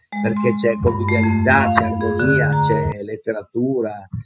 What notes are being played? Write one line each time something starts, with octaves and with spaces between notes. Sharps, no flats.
G#3
C6
G2
A3
F2
F5
B5
G#4
D3
A#5
A#4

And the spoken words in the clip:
perché c'è convivialità, c'è armonia, c'è letteratura,